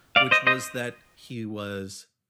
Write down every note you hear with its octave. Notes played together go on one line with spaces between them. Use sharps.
D5 F5
C5 D#5
C5 D#5